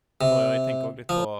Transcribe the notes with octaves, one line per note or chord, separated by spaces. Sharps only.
C3
F3